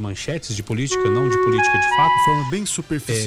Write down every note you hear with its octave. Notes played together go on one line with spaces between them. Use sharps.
F#4
F#4
G#5
B5